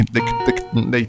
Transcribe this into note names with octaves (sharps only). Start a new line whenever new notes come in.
A#2 A#4
F#4